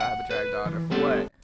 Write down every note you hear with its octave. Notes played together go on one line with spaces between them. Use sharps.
F#5
B4
E3
G3 A3 B3 D4 G4 A4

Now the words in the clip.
I have a drag daughter. For what?